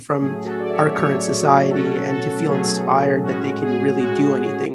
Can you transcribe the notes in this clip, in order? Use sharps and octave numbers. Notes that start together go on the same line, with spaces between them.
A2 F#3 A3 C#4 G#4
F#4 A4
D5
C#5 E5
A2 F#3 A3 C#4 A4 C#5
B2 F#3 A3 C#4 F#4 A4
F#4 A4
B2 F#3 A3 C#4 G#4
A2 G#3 C#4 F#4
G#4
A2 G#3 C#4 F#4
G#4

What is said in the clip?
from our current society and to feel inspired that they can really do anything